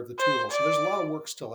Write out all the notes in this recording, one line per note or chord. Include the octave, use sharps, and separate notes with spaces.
C5
D5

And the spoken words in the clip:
of the tool. So there's a lot of work still